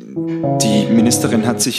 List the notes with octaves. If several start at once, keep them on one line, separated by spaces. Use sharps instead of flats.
E3
C#3
B3
G#2
G#3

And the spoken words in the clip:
die Ministerin hat sich